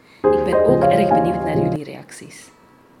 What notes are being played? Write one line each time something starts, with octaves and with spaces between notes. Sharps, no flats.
D#2 G#4 C5
C5 D#5
C#3 F3 G#3
C#5 F5
D#2 F5 G#5
C#3 F3 G#3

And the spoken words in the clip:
Ik ben ook erg benieuwd naar jullie reacties.